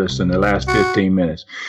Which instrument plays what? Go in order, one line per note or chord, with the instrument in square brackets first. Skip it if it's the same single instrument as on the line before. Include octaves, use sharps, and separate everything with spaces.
[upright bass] C2
[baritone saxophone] F#4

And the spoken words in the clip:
us in the last 15 minutes.